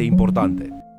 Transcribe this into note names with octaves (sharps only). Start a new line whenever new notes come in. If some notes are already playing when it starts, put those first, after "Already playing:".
Already playing: D#3
F#3
C#4